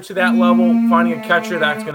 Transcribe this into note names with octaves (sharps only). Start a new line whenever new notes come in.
A#3
A3